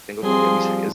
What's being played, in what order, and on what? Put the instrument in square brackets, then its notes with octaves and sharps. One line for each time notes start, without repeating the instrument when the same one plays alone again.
[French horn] F3 [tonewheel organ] G3 [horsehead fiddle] C4 [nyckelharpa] G#4 C6